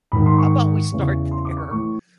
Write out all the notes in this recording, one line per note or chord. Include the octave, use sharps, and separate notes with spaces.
G#2 D#3 B5
C6
C#6
E2 C#3 E3
C6
D6
C#6
A2 E3 C#6